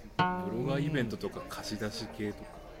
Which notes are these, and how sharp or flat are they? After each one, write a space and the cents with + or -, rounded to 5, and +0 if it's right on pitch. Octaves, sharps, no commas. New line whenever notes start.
F#3 -35